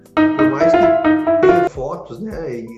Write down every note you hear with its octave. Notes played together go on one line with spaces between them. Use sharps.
D#4
D#4
E4
F4
E4
D#4
E4
F#4
F4